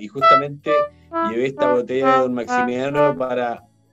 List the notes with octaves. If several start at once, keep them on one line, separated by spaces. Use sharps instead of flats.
E5
D5
E4
D4
C4
B3
D4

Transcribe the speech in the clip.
y justamente llevé esta botella de Don Maximiano para,